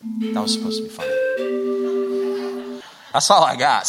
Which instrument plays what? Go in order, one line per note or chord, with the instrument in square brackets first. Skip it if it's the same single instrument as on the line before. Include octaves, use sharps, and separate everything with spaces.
[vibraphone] A3 B3
[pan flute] A4
[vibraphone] D4 A4 A#4 [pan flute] C5
[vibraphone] B3 D5 D6 [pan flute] G4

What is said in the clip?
That was supposed to be funny. That's all I got.